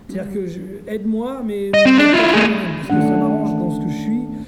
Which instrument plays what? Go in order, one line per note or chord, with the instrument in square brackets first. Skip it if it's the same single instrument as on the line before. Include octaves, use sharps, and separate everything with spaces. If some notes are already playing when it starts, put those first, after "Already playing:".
[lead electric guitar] D#5
C4
D4
E4 F4
A3 G#4
[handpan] D#3 A3 C#4 D4 F#5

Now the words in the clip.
C'est-à-dire que que aide-moi, mais m'aide pas trop quand même, parce que ça m'arrange dans ce que je suis.